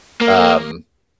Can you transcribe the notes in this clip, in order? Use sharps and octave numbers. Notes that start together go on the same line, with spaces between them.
A#3